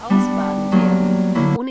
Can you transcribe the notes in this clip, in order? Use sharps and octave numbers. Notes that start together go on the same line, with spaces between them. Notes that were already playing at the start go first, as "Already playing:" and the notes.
G3 B3 D4
G2 F#3 A#3
D3 F#3 A#3 E4